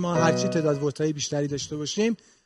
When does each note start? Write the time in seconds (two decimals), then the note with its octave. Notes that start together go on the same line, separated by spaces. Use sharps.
0.15 B2 F#3 B4 D#5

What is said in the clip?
ما هرچی تعداد vote ای بیشتری داشته باشیم